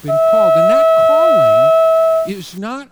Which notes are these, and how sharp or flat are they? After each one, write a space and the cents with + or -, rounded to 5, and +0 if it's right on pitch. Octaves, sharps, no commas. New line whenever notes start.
E5 -25